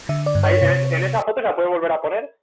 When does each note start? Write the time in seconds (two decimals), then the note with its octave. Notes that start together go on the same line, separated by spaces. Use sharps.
0.09 D3 E5
0.26 D5
0.35 G2
0.43 C#5
0.61 C3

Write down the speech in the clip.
Ahí, en, es- en esa foto se la puede volver a poner.